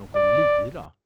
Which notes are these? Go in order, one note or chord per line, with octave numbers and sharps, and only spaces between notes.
D5